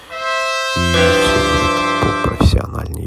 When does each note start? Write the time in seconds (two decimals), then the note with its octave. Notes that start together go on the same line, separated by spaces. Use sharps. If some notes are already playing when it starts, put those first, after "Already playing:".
0.11 C5 E5
0.94 G2 F3 E4 G4 B4 D6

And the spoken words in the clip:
И все будет попрофессиональнее.